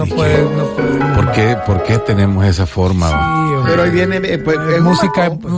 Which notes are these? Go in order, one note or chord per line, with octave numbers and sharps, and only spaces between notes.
B3 G#4
G#3 D4 A#4 C#5
F#2 C3 B3 A#4 F#6 C#7
G#5 E6 G6 B6
C#5 D#5 F#5
G#4 D#5 E5
G5 C#6 F6 C#7 G7
E6 F#6 G#6 A#6 F7
G4 B6
D6 F#6
G#4 A5 B5 A6